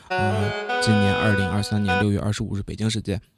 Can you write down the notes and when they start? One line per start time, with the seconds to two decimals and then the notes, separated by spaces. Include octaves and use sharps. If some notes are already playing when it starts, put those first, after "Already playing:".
0.10 F#3
0.30 A3
0.40 G#3
0.69 B3
1.87 B3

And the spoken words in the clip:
嗯，今年二零二三年六月二十五日北京时间